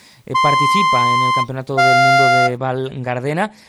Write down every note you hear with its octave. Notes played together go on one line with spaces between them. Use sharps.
C6
F5